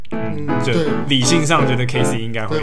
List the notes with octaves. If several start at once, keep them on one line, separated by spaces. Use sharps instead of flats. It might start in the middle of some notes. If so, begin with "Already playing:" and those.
E3 A3 E4
G#2 E3 B3 E4 G#4
E2 B2 A3 E4
B2 B3 D4 G#4 D5
E3 A3 C4 G#4 B4
D3 G#3 C4 F4 A4